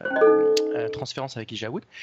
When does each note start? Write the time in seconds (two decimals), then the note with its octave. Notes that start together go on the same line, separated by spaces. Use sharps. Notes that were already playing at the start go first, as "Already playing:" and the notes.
0.05 C5
0.11 C#4
0.16 D#5
0.21 A4
0.27 D#4